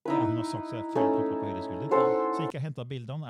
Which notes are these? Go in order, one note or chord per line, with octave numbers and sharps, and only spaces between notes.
D#4 E4 B4
A3 C#4 D#4 E4
C#4 A4 C5 F#5